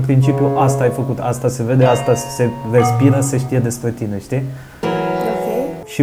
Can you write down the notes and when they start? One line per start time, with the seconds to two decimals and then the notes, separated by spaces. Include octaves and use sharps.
0.19 C#3
1.81 C#3 A#5
2.78 A#2 F#5 D#6
4.83 E3 F#3 A#4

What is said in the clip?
principiu asta ai făcut, asta se vede, asta se respiră, se știe despre tine, știi? Ok. Și